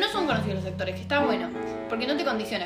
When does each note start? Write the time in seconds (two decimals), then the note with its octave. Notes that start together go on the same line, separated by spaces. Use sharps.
0.13 G#3 D4
0.31 F#2 D#3
1.19 A3 B3 D#4 A4
1.51 A2 G4 G#4